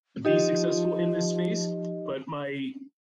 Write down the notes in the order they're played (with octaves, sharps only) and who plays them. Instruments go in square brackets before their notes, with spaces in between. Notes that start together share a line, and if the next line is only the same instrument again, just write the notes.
[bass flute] F3 [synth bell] D#4 G4 D#5 [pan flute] F4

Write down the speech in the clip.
to be successful in this space. But my